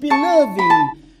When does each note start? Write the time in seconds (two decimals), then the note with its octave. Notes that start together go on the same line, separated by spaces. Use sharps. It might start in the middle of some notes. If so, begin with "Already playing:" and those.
0.10 A5 C#6
0.59 B5
0.70 A5